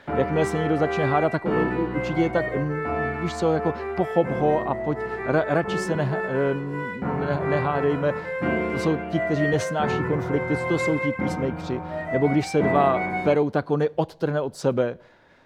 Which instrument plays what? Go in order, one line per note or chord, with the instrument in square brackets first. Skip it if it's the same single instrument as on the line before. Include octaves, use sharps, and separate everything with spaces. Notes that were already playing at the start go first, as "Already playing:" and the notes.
[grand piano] D#2 D#3 G3 [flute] A4
[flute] G4
A4
G4
[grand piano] B1 B2 G3 B3 D#4 [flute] A4
[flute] B4
C5
F#5
D#5
C5
A4
[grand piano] D#2 D#3 A3
[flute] A4
G4
A4
[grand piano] B1 A2 F#3 B3 [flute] C5
[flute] D#5
E5
A4
A4
G4
A4
[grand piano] G1 G2 F#3 [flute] A4
[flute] B4
A4
B4
B4
[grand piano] F#1 E2 C3 [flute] A4
[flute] G4
A4
B4
A4
C5
[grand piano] D#2 D#3 F#3 A3
[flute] E5
D#5
C5
[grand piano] F#1 E2 B2 [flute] A4
[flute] B4
C5
B4
C5
[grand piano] F#1 E2 D#3
[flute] D#5
E5
F#5
G5
[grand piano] G1 F#2 D#3 G3 B3 [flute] E5
[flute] E5
F#5
F#5